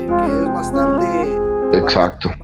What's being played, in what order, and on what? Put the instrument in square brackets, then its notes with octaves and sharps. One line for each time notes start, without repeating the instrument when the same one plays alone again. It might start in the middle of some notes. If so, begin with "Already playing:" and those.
Already playing: [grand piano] F3 C4
[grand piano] G#3 [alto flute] F4
[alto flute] C#4
[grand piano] C3 [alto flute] C4
[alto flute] C#4
[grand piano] G#3
[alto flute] F4
[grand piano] C4 [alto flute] G#4
[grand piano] C4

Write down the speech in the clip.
es bastante, Exacto.